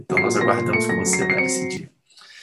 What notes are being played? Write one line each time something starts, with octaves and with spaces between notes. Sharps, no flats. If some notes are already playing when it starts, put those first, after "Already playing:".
F#3
C7
A#2
A#2 A#6
A#2
A3 C#7
F#2 A#6
F#3
C7
F#3 A#6
C7
C4 C#7
F#3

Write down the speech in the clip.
Então nós aguardamos com ansiedade esse dia.